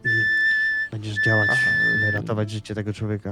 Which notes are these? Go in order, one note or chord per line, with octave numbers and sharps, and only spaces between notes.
A6
A6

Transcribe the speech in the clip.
I będziesz działać, Aha, by y- ratować życie tego człowieka.